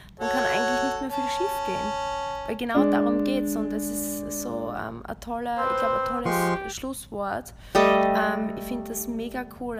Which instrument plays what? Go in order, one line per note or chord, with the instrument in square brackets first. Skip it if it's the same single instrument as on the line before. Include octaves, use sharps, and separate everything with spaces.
[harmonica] F#4 A4 C#5
C#4 A5
[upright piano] G#3 D4
[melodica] C4 [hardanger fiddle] B4 C5
[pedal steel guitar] F3 [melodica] G#3 C6 C#6 [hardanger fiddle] G4
[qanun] G3 A3 D#5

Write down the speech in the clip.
Dann kann eigentlich nicht mehr viel schief gehen. Weil genau darum geht es und das ist so ähm, ein toller, ich glaube, ein tolles Schlusswort. Ähm, ich finde das mega cool.